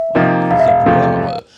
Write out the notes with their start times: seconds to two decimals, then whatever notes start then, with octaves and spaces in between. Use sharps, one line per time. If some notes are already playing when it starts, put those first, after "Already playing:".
Already playing: E5
0.15 C3 F3 A#3 D#4
0.51 E1 F5
0.60 E5
0.68 F5
0.86 E2 C3 F3 A3